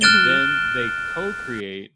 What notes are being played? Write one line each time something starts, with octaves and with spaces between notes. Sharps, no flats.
F6 F#6 A6 D7 E7 G7